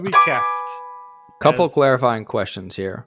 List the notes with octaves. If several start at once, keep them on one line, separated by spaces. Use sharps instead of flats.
B4 G#5 D6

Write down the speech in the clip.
we cast. Couple as- clarifying questions here.